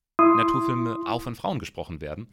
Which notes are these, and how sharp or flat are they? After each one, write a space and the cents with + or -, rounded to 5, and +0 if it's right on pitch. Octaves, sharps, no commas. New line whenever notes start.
E4 +15 C6 +0 D#6 +0